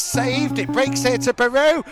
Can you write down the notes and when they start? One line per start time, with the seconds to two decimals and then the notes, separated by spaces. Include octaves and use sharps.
0.14 B2 C#4
0.33 C4
0.50 C#4
0.69 D4
0.86 B2 C#4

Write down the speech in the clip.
Saved. It breaks here to Baru.